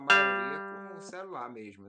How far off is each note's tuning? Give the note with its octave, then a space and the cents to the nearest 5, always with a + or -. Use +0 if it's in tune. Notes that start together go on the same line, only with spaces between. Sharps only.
G3 +5 F5 -20